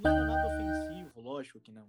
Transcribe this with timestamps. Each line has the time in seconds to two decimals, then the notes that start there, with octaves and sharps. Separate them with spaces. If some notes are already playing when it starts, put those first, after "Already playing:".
0.04 D2 D#4 D#5 G5 F#6 G6